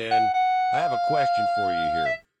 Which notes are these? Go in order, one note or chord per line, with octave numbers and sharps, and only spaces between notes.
F#5
F#5
F5
E5